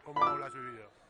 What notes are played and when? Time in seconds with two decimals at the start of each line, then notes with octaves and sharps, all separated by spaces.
0.16 B5
0.21 D6
0.27 E6